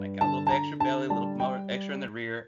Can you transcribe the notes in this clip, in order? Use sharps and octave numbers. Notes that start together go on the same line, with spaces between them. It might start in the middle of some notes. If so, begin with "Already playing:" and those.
Already playing: G2
D3 A5
A5
D3 A#5
D3 A5
G3 A5
G3 G5
G3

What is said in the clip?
Like got a little bit extra belly, a little bit more extra in the rear.